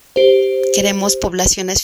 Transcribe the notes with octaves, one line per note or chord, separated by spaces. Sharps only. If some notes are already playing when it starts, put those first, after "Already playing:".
G4 C5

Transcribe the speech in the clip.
¿Queremos poblaciones